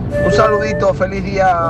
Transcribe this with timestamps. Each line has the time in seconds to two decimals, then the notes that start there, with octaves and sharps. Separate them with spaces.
0.11 D5
0.32 G#4
0.71 A4